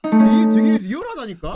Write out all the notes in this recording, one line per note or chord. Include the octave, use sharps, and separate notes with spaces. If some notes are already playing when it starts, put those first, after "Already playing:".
D#4
A3
C#4